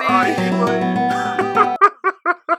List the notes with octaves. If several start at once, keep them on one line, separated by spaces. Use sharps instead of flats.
B3
G4
F#3
E4
F#3
B3
B3
G4
B3
G4
B3